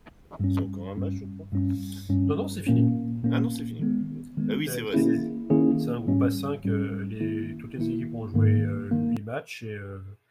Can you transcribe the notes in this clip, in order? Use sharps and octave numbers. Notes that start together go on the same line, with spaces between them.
G2 G3 C#4
G2 G3 C#4
G2 G3 C#4
G2 G3 C#4
A#2 A#3 C#4
A#2 A#3 C#4
D#3 G#3 B3
D#3 G#3 B3
D#3 A#3 C#4 E4 G#4
D#3 A#3 C#4 E4 G#4
G#2 G3 C#4
G#2 G3 C#4
D#3 A#3 E4
D#3 A#3 E4
G#2 D#3 A#3
D#3 A#3